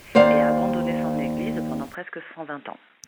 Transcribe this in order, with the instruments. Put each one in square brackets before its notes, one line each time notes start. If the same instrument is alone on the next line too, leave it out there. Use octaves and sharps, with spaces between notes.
[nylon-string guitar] D#2 C5 D5 F5